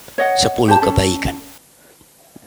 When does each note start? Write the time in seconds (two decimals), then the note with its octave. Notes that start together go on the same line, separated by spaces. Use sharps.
0.18 C#5 D#5 F#5
0.68 G4 C5 A5
0.82 C#4 A4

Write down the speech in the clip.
10 kebaikan.